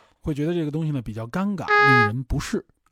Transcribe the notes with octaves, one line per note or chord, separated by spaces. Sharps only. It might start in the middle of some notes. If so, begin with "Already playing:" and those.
G#4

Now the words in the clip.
会觉得这个东西呢比较尴尬，令人不适。